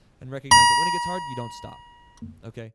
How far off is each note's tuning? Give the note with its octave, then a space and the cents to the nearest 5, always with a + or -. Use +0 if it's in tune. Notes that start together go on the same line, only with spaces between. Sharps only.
A#5 +45